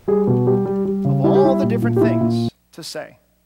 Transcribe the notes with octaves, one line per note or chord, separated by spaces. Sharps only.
G3 G#4
B2
G3 G4
G3
G3
C#3
G3 E4
G4
G3 E4
A#2
A#2
G4
A#2 E4
A#2